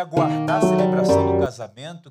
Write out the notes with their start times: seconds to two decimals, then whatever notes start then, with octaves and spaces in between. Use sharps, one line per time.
0.16 D#3 A#3
0.48 A3
0.62 F#3
0.78 G3
1.08 F#2 G3